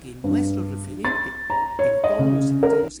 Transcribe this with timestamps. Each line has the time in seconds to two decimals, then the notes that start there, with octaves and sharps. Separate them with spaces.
0.24 G2
1.05 A6
1.50 A#5
1.79 C#5
2.04 D#5
2.19 C#3
2.63 A#4